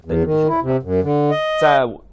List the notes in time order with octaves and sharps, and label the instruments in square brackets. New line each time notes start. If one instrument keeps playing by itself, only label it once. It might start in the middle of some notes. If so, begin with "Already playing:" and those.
[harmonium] E2
D#3
E4
C3
F#2
D3
D#5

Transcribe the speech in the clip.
对，你必须赶上，在。